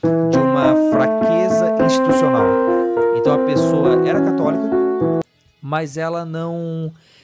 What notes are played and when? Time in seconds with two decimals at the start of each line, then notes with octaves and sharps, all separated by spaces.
0.03 E3
0.33 C4
0.62 D#4
0.92 A3
1.21 A3
1.50 A3
1.79 C4
2.09 C4
2.38 A#4
2.67 F4
2.97 A#4
3.26 C4
3.55 E3
3.84 F#4
4.14 C#4
4.42 A3
4.72 F#4
5.01 E3